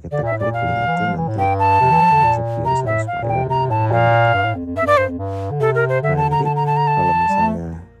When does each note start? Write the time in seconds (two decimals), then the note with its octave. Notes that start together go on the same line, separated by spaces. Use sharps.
0.12 D3 D5
0.22 A#2 E5
0.33 A2
0.39 A#2 D5
0.54 F5
0.87 E3
0.96 F3
1.07 F3
1.17 E3
1.28 A2
1.38 G2 G5
1.59 A5
1.81 C3
1.91 E3
2.02 F3
2.12 D3
2.23 A#2
2.65 C3 A#5
2.86 A2 E5
3.07 F5
3.21 A#2
3.29 G5
3.35 C3
3.49 C3 A#5
3.70 A2 A5
3.92 A#2 F5
4.34 G2
4.44 A2
4.55 F2
4.66 F2
4.76 G2 E5
4.82 F2
4.87 G2 D5
4.97 G2 C5
5.08 F2
5.18 G2
5.51 D3
5.61 C3 A4
5.75 A#4
5.89 C5
6.03 D3 E5
6.17 A5
6.31 A#5
6.45 A5
6.56 A#5
6.67 A5
6.77 A#5
6.87 A5
7.29 G3
7.41 A3